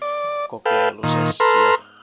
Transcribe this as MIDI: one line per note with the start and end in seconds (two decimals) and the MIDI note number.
0.02 0.46 74
0.66 0.89 69
0.66 0.89 71
0.66 0.89 77
0.66 0.89 79
1.03 1.31 46
1.03 1.31 51
1.40 1.75 69
1.40 1.75 71
1.40 1.75 82
1.40 1.75 84
1.40 1.75 89